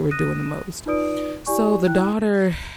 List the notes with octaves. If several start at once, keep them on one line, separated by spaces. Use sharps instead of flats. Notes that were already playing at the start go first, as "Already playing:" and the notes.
D#6 F#6 A#6 D#7
D#4 F4 B4 D5 D#6 D7
E4 G4 D5 G#5 C#6
E4 G5 F#6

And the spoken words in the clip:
were doing the most. So the daughter